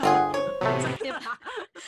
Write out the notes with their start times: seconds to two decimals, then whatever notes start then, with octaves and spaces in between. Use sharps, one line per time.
0.03 G1 C4 F4 G#4 F#5
0.34 C5 C#5
0.61 A1 C3 F#3 A3 B3